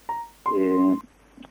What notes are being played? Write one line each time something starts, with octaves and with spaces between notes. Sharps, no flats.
A#5
C6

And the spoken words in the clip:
Eh,